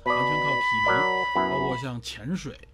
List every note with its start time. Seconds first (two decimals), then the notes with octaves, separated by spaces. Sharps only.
0.06 B2 D5 B5
0.86 F#3 A#4 D5
1.35 F#2 B3 E4